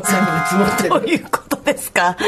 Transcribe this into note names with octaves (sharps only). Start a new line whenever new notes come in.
G#4 F5 F#5 G#5 C6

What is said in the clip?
中で積もってる。どういうことですか？